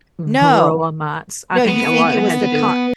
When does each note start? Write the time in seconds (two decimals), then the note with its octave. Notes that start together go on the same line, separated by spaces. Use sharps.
1.69 B3